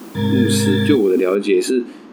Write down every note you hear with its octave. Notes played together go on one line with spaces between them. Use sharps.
G#2 C3 A#4 G#6 A6